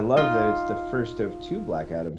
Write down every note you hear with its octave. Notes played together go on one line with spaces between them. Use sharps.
D#4 F4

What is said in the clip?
love that it's the first of two Black Adam